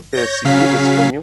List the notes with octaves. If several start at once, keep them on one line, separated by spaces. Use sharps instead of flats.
C#5 G6 A#6
C#3 F#3 C#4 F5 B6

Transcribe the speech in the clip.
ter seguido esse caminho.